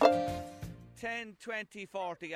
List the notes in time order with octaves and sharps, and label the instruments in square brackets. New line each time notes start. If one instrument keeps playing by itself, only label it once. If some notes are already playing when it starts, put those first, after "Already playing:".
[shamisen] D4 C5 F5